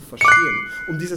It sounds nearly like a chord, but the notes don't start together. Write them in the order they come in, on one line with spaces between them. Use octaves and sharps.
C#7 D6 F#6 C7